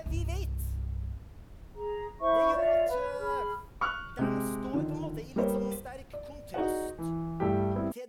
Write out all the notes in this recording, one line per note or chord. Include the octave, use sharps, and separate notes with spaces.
C2 G2
G#4 A#5
E4 C5 E5 C#6
F4 C#5 D5 E5
B4
G#4 B5 F6
C#6 F6 F#6
C3 G#3
D3 D#3 F3
G3 A#3 B3 A#4 C5 C#5
D5
D#4 F#4 G#4 C5 D5 F#5
E3
G2 G3 A3 E4 G4
G3 B3 C4 E4